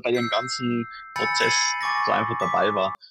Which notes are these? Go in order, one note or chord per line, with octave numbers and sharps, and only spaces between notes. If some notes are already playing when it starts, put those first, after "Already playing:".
E6 G6 C7
G#5 B5 E6 G6 A6 C#7
G#6 A6 C7 C#7 D#7 F#7
G#5 C#6 D6 A6 A#6
D6 B6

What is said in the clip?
bei dem ganzen Prozess so einfach dabei war